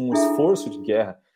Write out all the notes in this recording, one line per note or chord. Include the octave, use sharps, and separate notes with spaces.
D4 E4 F4 G#4 A4 E5